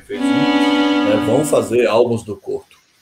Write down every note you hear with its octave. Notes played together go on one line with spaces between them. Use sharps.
B3 C#4 D4